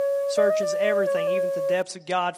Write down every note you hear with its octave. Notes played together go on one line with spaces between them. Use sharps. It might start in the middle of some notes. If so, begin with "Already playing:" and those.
Already playing: C#5
D5
D#5
D5
C#5
D5
C#5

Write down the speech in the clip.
searches everything, even the depths of God.